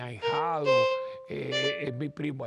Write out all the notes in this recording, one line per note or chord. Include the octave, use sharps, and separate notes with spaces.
A#4
C5
D5